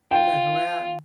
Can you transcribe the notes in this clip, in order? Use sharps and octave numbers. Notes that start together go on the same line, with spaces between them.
F4 G5